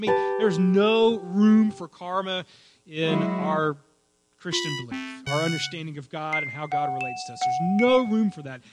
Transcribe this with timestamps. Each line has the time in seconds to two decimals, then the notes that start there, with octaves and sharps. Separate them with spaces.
0.07 G4 B4 A5
3.04 F#3 G#3 E4 F#4
4.53 F4 B5
4.92 A3 C4
5.27 C#3 F#5
6.33 C7
6.72 F#5
7.01 E7
7.41 F#5
7.79 C#7